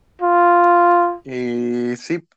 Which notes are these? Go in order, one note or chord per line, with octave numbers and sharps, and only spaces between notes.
F4